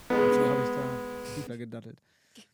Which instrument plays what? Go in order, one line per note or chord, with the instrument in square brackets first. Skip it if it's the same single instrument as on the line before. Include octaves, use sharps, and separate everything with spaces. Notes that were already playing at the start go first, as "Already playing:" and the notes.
[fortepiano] G#3 B3